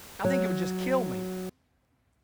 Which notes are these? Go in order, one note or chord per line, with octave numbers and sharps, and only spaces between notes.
F#3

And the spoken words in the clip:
I think it would just kill me.